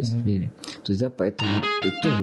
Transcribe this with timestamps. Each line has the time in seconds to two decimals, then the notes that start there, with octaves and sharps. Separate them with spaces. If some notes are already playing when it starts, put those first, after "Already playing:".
1.39 A2 A#5
1.63 G#4
1.82 F5
2.04 G#3